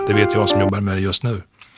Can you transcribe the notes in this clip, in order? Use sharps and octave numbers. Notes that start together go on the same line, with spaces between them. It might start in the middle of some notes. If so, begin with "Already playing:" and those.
Already playing: G4 G5
F4 F5
D4 D5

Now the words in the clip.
Det vet jag som jobbar med det just nu.